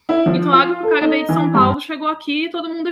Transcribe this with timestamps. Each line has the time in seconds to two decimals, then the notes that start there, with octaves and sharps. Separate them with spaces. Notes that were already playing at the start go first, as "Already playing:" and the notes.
0.09 E4
0.26 F3
0.52 F4
0.83 A4
1.01 D#4
1.29 E3
1.55 G2